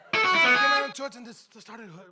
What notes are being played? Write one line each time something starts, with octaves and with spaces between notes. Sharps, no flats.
A4
F#4
E4
B3
G#4